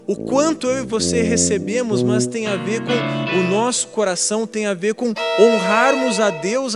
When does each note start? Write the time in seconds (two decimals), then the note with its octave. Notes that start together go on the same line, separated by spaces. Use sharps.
0.16 A1
0.67 C2
0.99 F2
1.59 G2
1.91 B2
2.45 G2 C3 F#3 A#3
2.87 C#3 A3 D4 E4 F4 C#5
3.26 C2 E4 F#4 A4 B4
5.16 A#4 E5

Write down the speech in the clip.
o quanto eu e você recebemos, mas tem a ver com o nosso coração, tem a ver com honrarmos a Deus